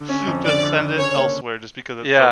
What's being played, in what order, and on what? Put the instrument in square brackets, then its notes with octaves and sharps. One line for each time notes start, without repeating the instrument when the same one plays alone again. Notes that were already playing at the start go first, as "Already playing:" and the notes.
Already playing: [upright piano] D3
C#4
F2
[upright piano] D3 [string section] D5
[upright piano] D3
D3
[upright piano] C#3 [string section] C#5
[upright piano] A#3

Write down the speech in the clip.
just send it elsewhere just because it's Yeah.